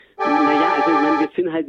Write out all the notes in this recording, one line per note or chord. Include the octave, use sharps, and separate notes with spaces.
G4 A4 D5 G5 G#5